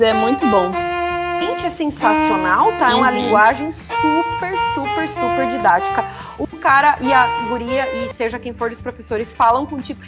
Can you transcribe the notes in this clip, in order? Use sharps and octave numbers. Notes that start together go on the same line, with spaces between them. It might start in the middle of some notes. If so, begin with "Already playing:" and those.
G4
G4
F4
D#4
F4
G#4
A#4
A#4
G#4
F4
G4
A#4
C5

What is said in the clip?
É muito bom. Gente, é sensacional, tá? É uma Uhum. linguagem super, super, super didática. O cara e a guria, e seja quem for dos professores, falam contigo.